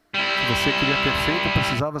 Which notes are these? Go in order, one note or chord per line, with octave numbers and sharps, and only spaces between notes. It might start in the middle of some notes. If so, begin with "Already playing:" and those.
G3 E4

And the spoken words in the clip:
que você queria ter feito, precisava